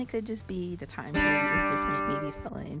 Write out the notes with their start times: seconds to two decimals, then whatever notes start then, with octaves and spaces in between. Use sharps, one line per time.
1.14 G3 D4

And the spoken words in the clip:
it could just be the time period was different. Maybe if Ellen